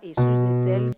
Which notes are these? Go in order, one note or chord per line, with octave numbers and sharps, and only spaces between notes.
B2